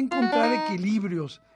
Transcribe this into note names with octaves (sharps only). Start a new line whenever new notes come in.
F4
F#4
D4
D#4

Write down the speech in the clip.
encontrar equilibrios